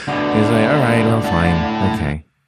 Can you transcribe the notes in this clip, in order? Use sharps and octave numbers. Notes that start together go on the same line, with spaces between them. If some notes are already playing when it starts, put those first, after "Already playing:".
D2 B2 D3
A2 A5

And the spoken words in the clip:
He's like, all right, well, fine. Okay.